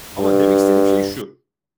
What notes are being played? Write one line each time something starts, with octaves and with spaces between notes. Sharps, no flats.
G2